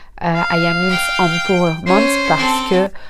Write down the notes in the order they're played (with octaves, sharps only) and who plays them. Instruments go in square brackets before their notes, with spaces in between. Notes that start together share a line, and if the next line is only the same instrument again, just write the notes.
[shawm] F5
[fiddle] G5
[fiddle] C#4 [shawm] C5
[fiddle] C4 A4